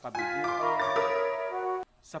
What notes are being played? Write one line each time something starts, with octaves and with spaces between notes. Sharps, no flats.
F4 G#5 B6
C6 D6
A#4 E5 F5 B5 C#6
C#5 C#6 D6 A6
A#4 E5 B5 D#6
F#4